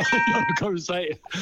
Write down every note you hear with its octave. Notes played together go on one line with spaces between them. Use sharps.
A#5 G6 A#6 D7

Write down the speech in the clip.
ja, det kan du si.